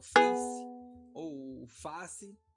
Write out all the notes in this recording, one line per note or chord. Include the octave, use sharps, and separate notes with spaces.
B3 G#4